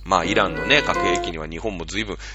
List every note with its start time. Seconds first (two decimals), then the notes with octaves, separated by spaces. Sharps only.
0.23 D#3 B3 C#4
0.54 A4 B4
0.95 F4 C5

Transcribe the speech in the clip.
まあ、イランのね、核兵器には日本も随分、